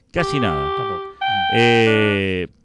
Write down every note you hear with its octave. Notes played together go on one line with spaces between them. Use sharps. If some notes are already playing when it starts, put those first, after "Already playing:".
G4
G5
D4